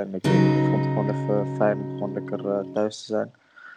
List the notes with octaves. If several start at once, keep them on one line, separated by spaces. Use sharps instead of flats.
C#3 F#3 D#4 B4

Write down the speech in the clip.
En ik, ik vond het gewoon even fijn om gewoon lekker uh, thuis te zijn.